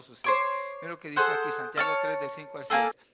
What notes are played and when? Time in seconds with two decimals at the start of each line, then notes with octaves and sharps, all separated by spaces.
0.24 C5 C#5 D6
1.16 G#4 A4 C5 F#5
1.77 C#5 A5 F6
2.70 A#3 B3 G#4 A4